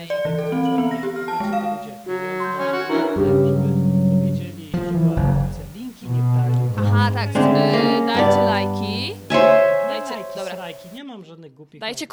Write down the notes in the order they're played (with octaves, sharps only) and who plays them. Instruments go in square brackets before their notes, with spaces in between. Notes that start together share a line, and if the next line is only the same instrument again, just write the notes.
[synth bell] D5
E3
A4
C4
F#7
B3
A#6
G4
F6
A5
G#3
F5
[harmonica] F#3 [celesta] F#4
[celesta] C6 G6
[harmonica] C#4
F#4
[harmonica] E3 C#4 A#4 [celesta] D4
[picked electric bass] G2 C#3 [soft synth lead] G4
[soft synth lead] F#3
[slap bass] F3
E3
F#1
[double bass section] B2
G#2
[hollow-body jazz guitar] D3 G#3 A3 C4 C#4
A#3 C#4
G2 B3 D5
[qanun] C5 C#5 E5 G#5